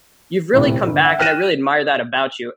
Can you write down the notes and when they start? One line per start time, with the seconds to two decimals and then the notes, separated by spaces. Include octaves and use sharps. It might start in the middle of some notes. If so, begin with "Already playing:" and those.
0.54 D#1 A2 C3
0.87 G1
1.05 E5 F#5
1.19 G5 F6 F#6 A#6 D#7 E7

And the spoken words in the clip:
You've really come back, and I really admire that about you.